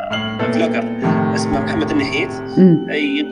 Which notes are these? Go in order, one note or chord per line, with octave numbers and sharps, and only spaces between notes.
A2 F6 C7 F#7
A#2 B3 E4 A4
F1 A2 D#3